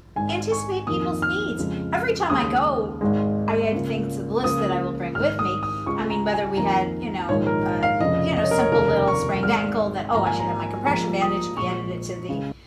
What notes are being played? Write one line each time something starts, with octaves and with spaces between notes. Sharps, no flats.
G#1 G#2 G#3 G#5
C#6
F2 D#3 A#3 D#6
F6
F2 C#3 G#3
D#2 C#3 G#3 D#6
G#1 G#2 G#3
C#2 C#3 A#3
C#2 C#3 F3 A#3 D#6
G#1 G#2 D#3 F6
D#6
D#6
C#2 C#3 G#3 C#6
A#5
G#5
F2 D#3 A#3 A#5
A#1 G#2 D#3 G#3 C#5
A#4
F5
F1 F2 C#3 D#5
D#5
C#5
A#4
C#5
F1 D#2 C#3 A#3 A#4
C#6
G#1 G#2 G#3 F6
G#1 G#2 F3 A#3 A#5
G#5
A#5
A#1 A#2 F3 G#3 A#5
D#6
A#1 A#2 G#3 C#6
C#3 G#3